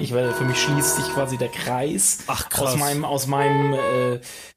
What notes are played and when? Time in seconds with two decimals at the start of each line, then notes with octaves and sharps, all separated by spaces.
0.23 E2 D#3 E4 F#4 A#5 F#6
3.38 A4
3.77 C#5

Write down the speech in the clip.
Ich werde, für mich schließt sich quasi der Kreis Ach, aus meinem, aus meinem, äh,